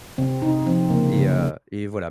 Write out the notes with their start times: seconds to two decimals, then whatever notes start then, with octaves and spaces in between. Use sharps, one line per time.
0.18 C3 C4
0.42 C3 D#4
0.66 F3 C4
0.90 C#3 A#3
1.15 C#3